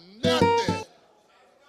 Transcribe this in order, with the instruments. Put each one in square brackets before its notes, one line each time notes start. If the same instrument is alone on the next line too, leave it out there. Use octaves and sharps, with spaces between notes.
[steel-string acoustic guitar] B3
A#4
A4